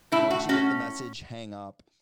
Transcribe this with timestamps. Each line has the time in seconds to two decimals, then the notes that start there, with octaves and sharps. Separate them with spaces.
0.12 A2 E4
0.31 F#4
0.49 C#4 F#4